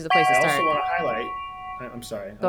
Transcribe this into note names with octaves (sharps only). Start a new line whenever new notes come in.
F#5 C#6 B6 D7 F7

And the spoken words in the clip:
is the place to start. I also want to highlight I, am sorry. Go